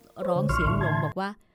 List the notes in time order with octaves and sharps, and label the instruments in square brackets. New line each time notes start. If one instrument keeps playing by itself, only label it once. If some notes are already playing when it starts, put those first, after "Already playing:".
[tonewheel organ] C5 C#5
D3
[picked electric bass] A#1 [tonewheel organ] C6 C#6 F6
[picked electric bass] A2 D3
[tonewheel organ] A5 C6 G#6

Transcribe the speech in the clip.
ร้องเสียงหลงบอกว่า